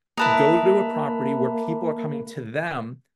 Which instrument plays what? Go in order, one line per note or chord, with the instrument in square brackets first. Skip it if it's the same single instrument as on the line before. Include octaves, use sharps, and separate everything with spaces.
[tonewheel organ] A#3 [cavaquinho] E4 B4 D#5 [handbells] E5 A5 A#5